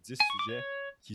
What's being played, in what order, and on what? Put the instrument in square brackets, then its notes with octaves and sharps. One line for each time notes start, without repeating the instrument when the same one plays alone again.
[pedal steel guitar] G#5
C#6
D6
C#5